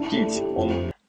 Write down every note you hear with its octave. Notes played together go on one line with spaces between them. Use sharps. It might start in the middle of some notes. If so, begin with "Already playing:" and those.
Already playing: D4 E4
A3
G4
F2